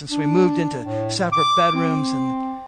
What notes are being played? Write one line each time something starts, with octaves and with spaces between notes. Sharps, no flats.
D4
A2
D6
C4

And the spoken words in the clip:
And so we moved into separate bedrooms and,